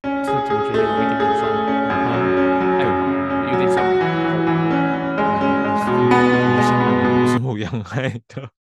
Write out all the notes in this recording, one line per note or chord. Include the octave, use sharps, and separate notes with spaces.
C#4
G#4
G#4
A3
C#4
G#4
A3
C#4
F#2
F#3
C#4
F#3
F#2
C#3
C#4
F#3
F#4
E3
E3
E3
C#4
C#4
G#3
C#4
G#3
B2
B3
B2
G#3
B3
B2